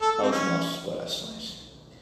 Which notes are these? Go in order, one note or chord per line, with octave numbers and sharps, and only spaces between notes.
A4
A4
C4
C#4